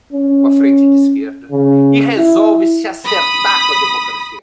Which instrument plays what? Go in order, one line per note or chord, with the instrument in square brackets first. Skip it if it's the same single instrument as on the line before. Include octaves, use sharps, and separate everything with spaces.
[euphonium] C#4
C#3
E4
[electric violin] B5 D#6